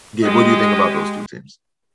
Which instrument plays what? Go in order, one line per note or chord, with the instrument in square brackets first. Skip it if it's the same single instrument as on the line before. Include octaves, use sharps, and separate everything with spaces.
[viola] G#3 G4 [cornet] D#5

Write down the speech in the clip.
Gabe, what do you think about those two teams?